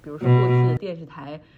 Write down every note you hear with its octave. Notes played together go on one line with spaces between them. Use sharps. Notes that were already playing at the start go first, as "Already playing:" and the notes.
B2